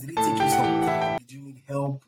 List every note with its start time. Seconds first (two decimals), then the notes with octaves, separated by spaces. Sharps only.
0.17 A2 A4 A5
0.40 G4 G5
0.52 F#5
0.64 E3 G4 G5
0.82 F#5
0.87 E4 E5
1.02 G5